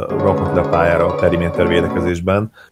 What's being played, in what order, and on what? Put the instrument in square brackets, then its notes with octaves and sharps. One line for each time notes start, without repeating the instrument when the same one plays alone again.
[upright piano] D3 G#3 C#4 [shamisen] G#4
[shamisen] C#5
B4
G#4
F#4
G#4
C#5
B4
D5
G#4
C#5
D5
[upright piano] B2 A3 C#4 [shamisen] C#5
[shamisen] D5
C#5
B4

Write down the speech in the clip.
rakott le pályára a periméter védekezésben,